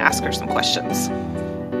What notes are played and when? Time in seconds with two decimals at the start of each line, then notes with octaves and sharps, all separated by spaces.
0.10 A2 G3 B3 D4 G5
0.50 F#5
0.90 G2 E3 B3 D4 G5